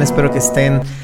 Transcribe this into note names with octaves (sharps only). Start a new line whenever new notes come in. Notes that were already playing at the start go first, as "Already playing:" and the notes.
Already playing: A#2 F#3 B3 E5
D#5